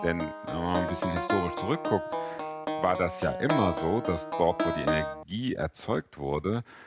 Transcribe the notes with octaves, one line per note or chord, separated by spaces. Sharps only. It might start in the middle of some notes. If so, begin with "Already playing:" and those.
Already playing: G#3
D#4
D#3
F#3 D#4
E4
F#3 E4
F4
D#3 F4
D#3
D#4
E3
D#3
D#3
F#3
F#3
D#3 E4
D#3
D#4
E3
D#4 E4
D#3 D#4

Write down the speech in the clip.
Denn wenn man ein bisschen historisch zurückguckt, war das ja immer so, dass dort, wo die Energie erzeugt wurde,